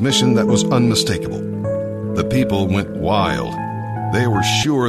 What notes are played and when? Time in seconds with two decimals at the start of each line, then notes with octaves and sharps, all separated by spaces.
0.09 G#3 A4
0.48 E3 B4
0.87 E3
1.26 G#2
1.64 G#2 C#5
2.03 G#2
2.41 G#2
2.80 G#2
3.19 E3 A5
3.58 A2 G#5
3.96 A2 F#5
4.35 A2 G#5